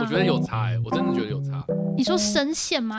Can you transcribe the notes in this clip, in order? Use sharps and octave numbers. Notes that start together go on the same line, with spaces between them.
D#3 F#3 B3
A#2
G3 C4 F4
C#3
E3 G3
G#3